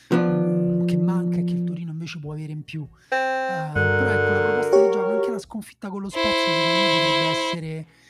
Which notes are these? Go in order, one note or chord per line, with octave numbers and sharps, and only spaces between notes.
F3 B3 D4
C4
G2 D3 F#4 A#4
G4 C#5 C#6
E4 C5